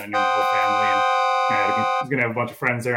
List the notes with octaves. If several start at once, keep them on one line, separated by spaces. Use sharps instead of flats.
C5 F#5 G5 D#6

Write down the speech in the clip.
I knew my whole family and Going to have a bunch of friends there.